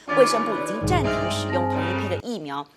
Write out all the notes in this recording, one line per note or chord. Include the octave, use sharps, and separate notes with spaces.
D#2 C#4 D4 F4 D5 D6 A6
B4
B1 G#2 D#3 G#3
G2 C4 D#4 G#4 D5 E5 F6
C4 G#5 A5 A#6
A2 C#3 G3